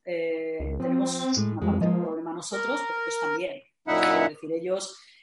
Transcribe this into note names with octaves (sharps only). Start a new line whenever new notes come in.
C#2
F3 C4
A2 G#3 A3
F2 E3 G3 G#3
F3 G#3 A#3 D#5
A#4
F#2 A#2 D#4 E4 E5 F#5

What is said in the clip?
Eh, tenemos una parte del problema nosotros, pero ellos también. O sea, quiero decir, ellos,